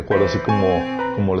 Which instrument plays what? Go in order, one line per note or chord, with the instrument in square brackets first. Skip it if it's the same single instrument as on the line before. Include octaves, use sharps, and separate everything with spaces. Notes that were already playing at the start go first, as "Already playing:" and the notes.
[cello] E3 [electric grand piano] C5 G6
[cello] C4 [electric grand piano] G#5 C#6
[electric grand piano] B4 A#5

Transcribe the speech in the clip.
acuerdo así como, como lo